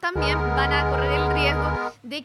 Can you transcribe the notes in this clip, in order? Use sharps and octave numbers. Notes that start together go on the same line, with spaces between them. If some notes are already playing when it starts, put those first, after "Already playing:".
D2 G#3 B3 G#4 A#4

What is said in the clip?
también van a correr el riesgo de